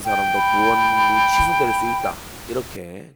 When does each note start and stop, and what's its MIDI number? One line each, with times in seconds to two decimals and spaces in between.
0.05 2.10 79
0.36 1.97 83